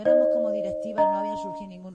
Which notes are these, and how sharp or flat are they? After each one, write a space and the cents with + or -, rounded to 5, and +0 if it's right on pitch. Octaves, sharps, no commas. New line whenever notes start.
D#4 +40 C5 +25 D#5 -35
D4 -25 D#5 +0 A#5 +0